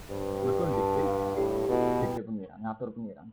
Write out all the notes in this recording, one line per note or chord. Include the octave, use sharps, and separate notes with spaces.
G2 C5
G4
A5
F5
A2 G4
B2 E4
G5